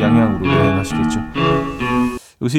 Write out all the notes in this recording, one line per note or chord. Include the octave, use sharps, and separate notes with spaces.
D#2
C#3 E3
D#2
C#3 E3
B2